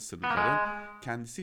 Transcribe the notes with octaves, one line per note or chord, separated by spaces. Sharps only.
B3
A#3
G#3